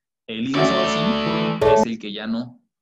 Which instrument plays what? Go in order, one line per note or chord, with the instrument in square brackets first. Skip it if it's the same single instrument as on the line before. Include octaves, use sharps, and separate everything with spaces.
[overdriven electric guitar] A3 D5 [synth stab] C#4 F#4 E5
[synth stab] E3
[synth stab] A1 C#5 D5 [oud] A3